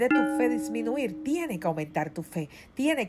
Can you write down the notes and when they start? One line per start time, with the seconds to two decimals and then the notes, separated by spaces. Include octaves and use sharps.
0.11 D#4 C#5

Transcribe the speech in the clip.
de tu fe disminuir, tiene que aumentar tu fe, tiene